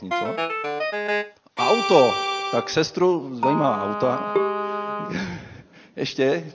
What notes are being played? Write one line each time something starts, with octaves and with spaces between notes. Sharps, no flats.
F4
A3
E3
A4
D3
D#5
G#3
G#3
G4 D6
G#3 A#5
G4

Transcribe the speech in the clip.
něco? Auto. Tak sestru zajímá auta. Ještě